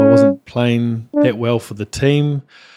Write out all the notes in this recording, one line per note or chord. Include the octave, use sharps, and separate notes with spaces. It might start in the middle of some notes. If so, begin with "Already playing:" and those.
Already playing: C#4
D4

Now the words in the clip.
I wasn't playing that well for the team.